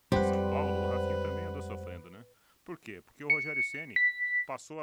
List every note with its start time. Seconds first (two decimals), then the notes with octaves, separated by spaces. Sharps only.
0.12 F2 G3 G#3 B4 C5 F#5
3.30 C#7
3.96 B6